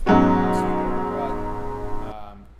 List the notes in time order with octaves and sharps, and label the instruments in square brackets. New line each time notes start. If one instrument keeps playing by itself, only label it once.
[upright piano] G#2 B2 F#3 G#3 C#4 F#4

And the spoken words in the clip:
that? Do you sweep it under the rug? um,